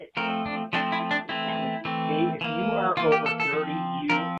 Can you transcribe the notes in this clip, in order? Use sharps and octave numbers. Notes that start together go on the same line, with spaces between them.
F3 A3 C4 A#4
D4
F3 A3 C4 D4
E4
D4
E3 A3 C4 E4
E3 A3 C4
E3 A#3
E3 A#3 F4
G4
A4
A4
F3 C4
F3 C4 A#4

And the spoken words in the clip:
it today. He's not. hey, if you are over 30, you